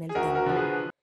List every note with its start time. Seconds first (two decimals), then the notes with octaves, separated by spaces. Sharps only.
0.09 G#4
0.15 D2 F#4 A#4
0.35 F#4 A#4
0.46 D3 F3
0.56 G#4 B4